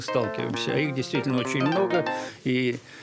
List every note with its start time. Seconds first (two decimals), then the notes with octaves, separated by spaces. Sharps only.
0.08 D#4 C5
0.24 A3
0.39 A#2
0.54 A#2
0.69 C4
0.84 F3
0.99 F3
1.15 G3 A#4
1.30 C3
1.38 D5
1.45 C3
1.60 F3 D#5
1.66 A5
1.72 G5
1.76 A#2
1.90 D#4 F5
2.06 C4 A5